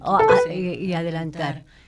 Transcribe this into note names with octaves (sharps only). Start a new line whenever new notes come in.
A4
B4